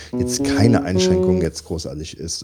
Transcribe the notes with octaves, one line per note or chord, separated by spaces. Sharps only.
B2
C#3
F#3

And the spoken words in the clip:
jetzt keine Einschränkung jetzt großartig ist.